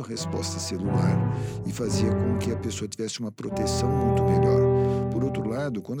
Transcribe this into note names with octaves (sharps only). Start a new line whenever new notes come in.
F#2 E3
F1 F#2 A2 C#3 F3 B3
G#1
G#1 F#2 D3 G3
E2 B2 G3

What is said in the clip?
a resposta celular e fazia com que a pessoa tivesse uma proteção muito melhor. Por outro lado, quando